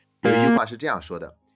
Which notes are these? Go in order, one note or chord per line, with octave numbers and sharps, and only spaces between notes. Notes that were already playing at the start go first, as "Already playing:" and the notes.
A#2 A#3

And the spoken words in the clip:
有一句话是这样说的。